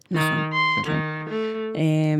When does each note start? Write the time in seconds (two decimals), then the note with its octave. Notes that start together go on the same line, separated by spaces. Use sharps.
0.15 D#3
0.53 C6
0.86 D#3
1.30 A3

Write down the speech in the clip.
נכון, כן. כן. Um,